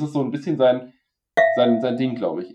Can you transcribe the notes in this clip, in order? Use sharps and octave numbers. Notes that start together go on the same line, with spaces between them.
E5 F5